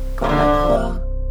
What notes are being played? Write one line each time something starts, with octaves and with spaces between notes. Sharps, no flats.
C#3
D3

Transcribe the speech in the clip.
quand la croix